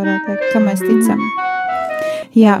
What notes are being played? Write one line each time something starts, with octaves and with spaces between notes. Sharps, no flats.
D#4
D5
C5
F#3
F#4
E4
C#6
F#5
E5
D#5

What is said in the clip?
varētu teikt, kam mēs ticam. Mm. Jā,